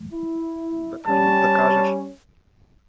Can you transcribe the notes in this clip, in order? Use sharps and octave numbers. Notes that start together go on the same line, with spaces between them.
E4
G3 C#4 A5